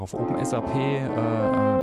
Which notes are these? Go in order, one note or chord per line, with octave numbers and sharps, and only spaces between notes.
F2 F3 C4 C#4 D#4 A4
F#2 A2 C#3 G#3 A3 C4
E2 C#3 A3 B3 D#4
C4 C5